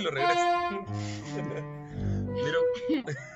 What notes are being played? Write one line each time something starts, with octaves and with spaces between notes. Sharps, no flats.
F4
G#2
D3
G1
B4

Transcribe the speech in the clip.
y lo regreso. Miro,